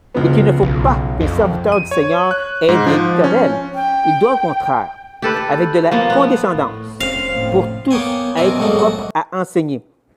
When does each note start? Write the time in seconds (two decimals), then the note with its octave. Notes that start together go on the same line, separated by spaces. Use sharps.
0.15 C#2 F3 B3
0.63 B1
1.21 F2
1.72 D#7
1.91 C#5
2.31 F#6
2.69 G#2
2.86 F3
3.24 C#4
3.75 G5
5.22 G4 A4 B4
5.91 F3 A#3 B3
6.10 B3
6.55 A2
7.00 F1 A#2 C4 C#4 F5
7.33 A2
7.91 A#3 B3 C#5 G5 G#5
8.37 F#2 B2 C4 A#4 G#5
8.60 C2 A2 F#3 G#3 A#3
8.79 F#4